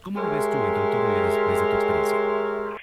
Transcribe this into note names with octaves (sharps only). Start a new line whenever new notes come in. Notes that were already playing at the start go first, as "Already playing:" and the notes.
G#3 G4 A#4 C#5 E5 C6